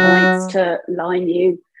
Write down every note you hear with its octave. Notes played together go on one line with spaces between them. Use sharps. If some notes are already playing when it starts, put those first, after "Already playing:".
Already playing: F#3 F#4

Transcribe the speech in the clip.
points to line you